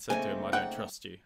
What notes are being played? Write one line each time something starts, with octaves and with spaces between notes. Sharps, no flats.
C#3 A3 A#3 C4 D#4 G#5
F#5 G5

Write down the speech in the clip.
said to him, "I don't trust you.